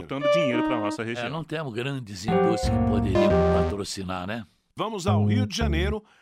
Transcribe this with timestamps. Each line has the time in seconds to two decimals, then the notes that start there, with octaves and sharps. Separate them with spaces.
0.21 D5
0.53 D#4
2.28 F3 F#3 G4 C5 F#5
2.63 C2 F#2 A2 A#3
3.15 G3 F4 D#5
3.30 E2 F3 G4
5.08 G#2
5.61 D2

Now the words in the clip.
faltando dinheiro para nossa região. É, não temos grandes indústrias que poderiam patrocinar, né? Vamos ao Rio de Janeiro.